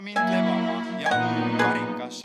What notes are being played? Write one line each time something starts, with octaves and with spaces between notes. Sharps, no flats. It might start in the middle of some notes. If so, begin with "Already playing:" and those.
F#3 A#3 E4 E5 G#5
G#5
A#2 F#3 B3 D#4 D#5 F#5
G#4 B4